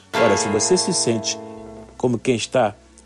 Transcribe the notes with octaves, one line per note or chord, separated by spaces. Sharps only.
A2 A3 A#3 G#4 C#5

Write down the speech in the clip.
Ora, se você se sente como quem está